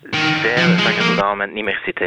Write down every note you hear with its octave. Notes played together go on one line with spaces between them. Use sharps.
D#3
F3
G#3
A#3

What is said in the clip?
zij zag het op dat moment niet meer zitten.